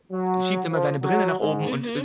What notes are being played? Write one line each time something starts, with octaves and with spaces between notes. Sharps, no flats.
F#3
F3
F#3
G#2